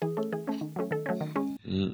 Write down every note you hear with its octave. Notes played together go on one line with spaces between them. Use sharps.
E3 G#4
A3 C#4 A4
E3 G#4
A3 C#4
D#3
F#3 A3 C#4
D#3 A4
F#3 A3 C#4
D#3
G#3 C#4